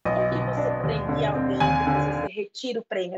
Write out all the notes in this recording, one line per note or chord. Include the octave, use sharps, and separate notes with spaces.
B1 D#5
B2
D4
D#2
D3
C4
D#2 G#5
D3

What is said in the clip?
Como que você premia alguém e depois você retira o prêmio?